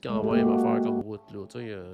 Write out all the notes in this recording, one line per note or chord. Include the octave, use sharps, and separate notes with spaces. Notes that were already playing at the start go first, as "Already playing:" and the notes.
G#3
A3
G4
A#3
F#4